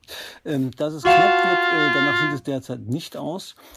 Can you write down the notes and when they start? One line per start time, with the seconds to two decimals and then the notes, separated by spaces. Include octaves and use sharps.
1.05 F4 F#4 F5 A5